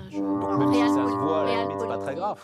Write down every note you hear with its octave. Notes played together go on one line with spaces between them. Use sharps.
G2 D4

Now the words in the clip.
je, Donc même si ça se voit, à la limite, c'est pas très grave.